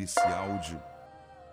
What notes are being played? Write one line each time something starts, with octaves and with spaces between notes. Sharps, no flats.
F5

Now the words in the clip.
esse áudio,